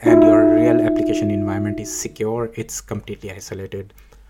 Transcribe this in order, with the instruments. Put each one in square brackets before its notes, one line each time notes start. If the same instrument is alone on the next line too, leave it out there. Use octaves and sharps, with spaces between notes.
[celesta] D#4 F4 F#4 E5